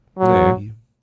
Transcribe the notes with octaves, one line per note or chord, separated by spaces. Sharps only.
F#3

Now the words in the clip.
Nee, irgendwie.